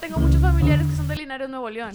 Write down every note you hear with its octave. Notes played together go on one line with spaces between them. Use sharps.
C#2 C#3 E3
E2 D3